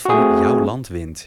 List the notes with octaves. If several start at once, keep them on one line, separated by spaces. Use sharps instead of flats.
A3 C4 F#4 G#4